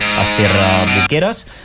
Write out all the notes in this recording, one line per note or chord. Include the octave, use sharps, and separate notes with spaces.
G#2
G#2
B2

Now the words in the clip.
Esther eh, Boqueres.